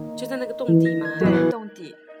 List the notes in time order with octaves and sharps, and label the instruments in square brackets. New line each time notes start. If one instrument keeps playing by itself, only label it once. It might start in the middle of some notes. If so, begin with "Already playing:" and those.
Already playing: [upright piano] D#3 A#3 D#4
[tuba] E3
[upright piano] E3 B3 F#4 [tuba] F#3